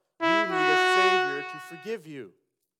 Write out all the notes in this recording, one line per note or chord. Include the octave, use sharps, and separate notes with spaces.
E4
F#4